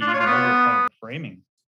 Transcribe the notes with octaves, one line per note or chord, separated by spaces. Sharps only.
D4
F4
C#5
F4
B3